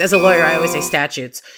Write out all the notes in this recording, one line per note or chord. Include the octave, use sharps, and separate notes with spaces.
F3 B3 F4 G4 D6 D#7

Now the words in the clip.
As a lawyer, I always say statutes.